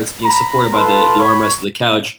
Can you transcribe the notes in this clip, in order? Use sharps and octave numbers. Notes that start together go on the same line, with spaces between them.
A#5 B5
F4 A4 B4 B5 C6
C#5 B5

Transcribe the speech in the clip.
It's being supported by the the armrest of the couch.